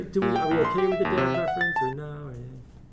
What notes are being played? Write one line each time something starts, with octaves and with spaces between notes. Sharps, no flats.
A#2
G5
A#1
C6
G4
E5
D#2
C3
E5
F#5
A6
A5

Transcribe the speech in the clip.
Do we? Are we okay with the dad reference or no?